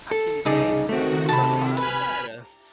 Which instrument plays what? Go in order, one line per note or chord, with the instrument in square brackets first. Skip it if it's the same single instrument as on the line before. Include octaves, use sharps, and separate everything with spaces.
[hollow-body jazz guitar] A4
[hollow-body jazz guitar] C2 D#4 G#4 [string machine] C#3 [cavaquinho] A4 D5 D#6
[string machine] D#3 F#4 [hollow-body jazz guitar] A3 C4
[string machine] C3 [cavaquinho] A5 B5
[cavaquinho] B4 [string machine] G#5 B5 F6